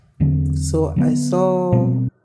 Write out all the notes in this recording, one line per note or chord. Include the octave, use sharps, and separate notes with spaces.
E2 D3 F#3 C4
D3 F#3 B3
B2 G3 C4